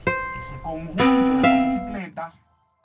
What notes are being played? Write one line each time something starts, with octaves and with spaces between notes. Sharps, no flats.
C5
B3 C4
E5 F5